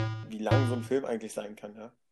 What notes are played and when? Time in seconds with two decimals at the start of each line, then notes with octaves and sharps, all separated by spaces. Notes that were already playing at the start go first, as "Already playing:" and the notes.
Already playing: A2
0.50 A2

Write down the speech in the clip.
wie lang so ein Film eigentlich sein kann, ja.